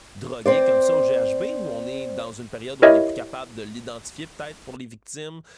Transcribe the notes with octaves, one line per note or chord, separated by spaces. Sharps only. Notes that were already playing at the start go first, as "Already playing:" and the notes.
C4 C5 D5
E4 G4 A#4 C#5 D#5 E5